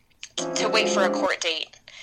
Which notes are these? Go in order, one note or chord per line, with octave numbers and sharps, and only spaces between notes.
E3 F3 C4 C#4 D#4
G2 F#4 G#4 A4 E5
F3 G#3 F4
C#4 D4 E4 G4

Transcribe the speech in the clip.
to wait for a court date.